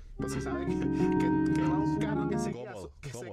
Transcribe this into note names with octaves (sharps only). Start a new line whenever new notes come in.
C#2 G4
C#2 G4
F#4
C#3 F4
F#3 D#4
C#3
F#3
C#3
C#3
D#2
D3
D3
G#3 D#4
D4
F3 C#4
G#3 A#3